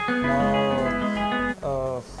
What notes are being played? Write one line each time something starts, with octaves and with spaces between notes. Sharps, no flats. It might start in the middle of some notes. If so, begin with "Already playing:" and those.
Already playing: G#4
B3
E4
G#3
G#4
B3
E4
G#3
G#4
B3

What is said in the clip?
но э,